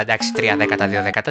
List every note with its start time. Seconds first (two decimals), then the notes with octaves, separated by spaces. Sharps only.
0.20 A#3
0.35 A4
0.50 D4
0.63 G4
0.79 G3
0.96 F#5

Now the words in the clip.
εντάξει 3 δέκατα, 2 δέκατα.